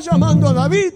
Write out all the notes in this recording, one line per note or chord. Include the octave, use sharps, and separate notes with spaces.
F3
A2
E3